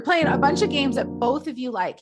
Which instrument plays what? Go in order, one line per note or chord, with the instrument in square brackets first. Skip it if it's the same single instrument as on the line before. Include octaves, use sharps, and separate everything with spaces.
[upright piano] F2 D3 F#3 A#3 D4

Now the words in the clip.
playing a bunch of games that both of you like.